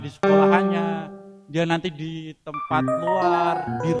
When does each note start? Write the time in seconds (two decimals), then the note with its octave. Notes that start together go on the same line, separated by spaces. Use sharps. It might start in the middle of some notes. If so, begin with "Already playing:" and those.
0.23 G3
2.54 D6
2.71 C3
2.88 D#5
3.07 A#5
3.22 F4
3.34 G#5
3.47 F#5
3.67 A#2
3.80 B4